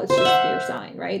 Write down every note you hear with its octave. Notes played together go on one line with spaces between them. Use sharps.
C5
E5
F#5